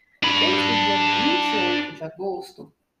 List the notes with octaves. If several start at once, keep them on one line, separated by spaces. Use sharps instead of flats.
D4 B5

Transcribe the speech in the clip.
Desde o dia 28 de agosto,